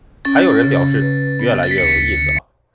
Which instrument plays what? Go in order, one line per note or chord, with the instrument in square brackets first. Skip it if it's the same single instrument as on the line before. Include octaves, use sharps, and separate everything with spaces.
[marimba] C#4 [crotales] A6
[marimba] C#3
B4
B3
[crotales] A6
B6
[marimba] D2 [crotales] C#7
[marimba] D3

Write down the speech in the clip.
还有人表示越来越有意思了。